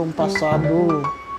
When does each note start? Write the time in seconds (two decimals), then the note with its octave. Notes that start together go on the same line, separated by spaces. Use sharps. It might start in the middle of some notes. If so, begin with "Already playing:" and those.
0.20 G3
0.35 B6
0.51 D2
0.64 D5
0.77 G3
0.89 D6
1.04 C#6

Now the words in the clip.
um passado